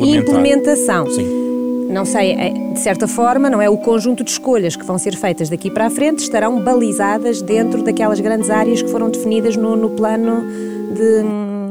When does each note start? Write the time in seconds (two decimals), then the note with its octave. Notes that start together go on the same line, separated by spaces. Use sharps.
0.14 B3 D#4 F#4 B4
1.06 B3 D#4 F#4
1.97 G#3 B3 D#4 C5
2.28 C#5
2.59 D5
2.90 G#3 B3 D#4 D5
3.13 D5
3.36 D#5
3.59 D#5
3.81 G3 C4 D#4 F#4 D5
4.73 G3 C4 D#4 F#4
5.65 A#3 D4 F#4 C#5
5.96 C#5
6.26 C5
6.57 A#3 D4 F#4
7.48 F#3 A#3 C#4 E4
8.40 F#3 A#3 C#4 E4 B4
9.32 G#3 C4 F4
10.24 G#3 C4 F4 A4
10.70 G#4
11.15 F#3 A#3 D#4 F#4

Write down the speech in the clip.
implementação. Sim. Não sei, é, de certa forma, não é? O conjunto de escolhas que vão ser feitas daqui para a frente estarão balizadas dentro daquelas grandes áreas que foram definidas no, no plano de,